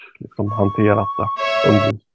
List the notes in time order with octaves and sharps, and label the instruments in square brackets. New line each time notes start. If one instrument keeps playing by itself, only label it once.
[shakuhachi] C#6
[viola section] C#5 E5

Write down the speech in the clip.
liksom hanterat det under